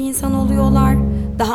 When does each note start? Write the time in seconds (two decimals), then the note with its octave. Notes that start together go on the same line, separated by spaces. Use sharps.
0.16 C#2 F#2 C#3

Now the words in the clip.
insan oluyorlar. Daha